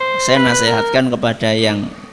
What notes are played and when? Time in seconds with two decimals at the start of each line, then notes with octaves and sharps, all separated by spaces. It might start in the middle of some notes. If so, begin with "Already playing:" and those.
Already playing: C5
0.36 B4
0.52 B4
0.67 A#4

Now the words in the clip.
Saya nasihatkan kepada yang